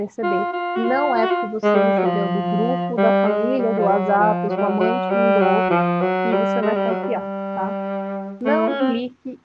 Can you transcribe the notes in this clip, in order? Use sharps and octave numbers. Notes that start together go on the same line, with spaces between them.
F4
F4
F#4
F4
F4
F#4
F4
G#3
G3
F#3
F3
G3
G#3
G3
F3
F#3
F3
F#3
G3
F#3
F#3
G3
F#3
F3
F#3
G3
G#3
G3
F#3
G3
A3
C#4
C4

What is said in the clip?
receber. Não é porque você recebeu do grupo, da família, do WhatsApp, sua mãe te mandou, que você vai confiar tá? Não clique